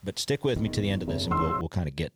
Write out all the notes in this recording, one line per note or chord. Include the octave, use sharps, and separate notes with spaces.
E1 E2 D#3
F#1
G#2 C#3 C6 E6